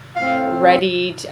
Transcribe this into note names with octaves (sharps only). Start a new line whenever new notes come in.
A2 A3 C4 F5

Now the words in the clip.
ready to.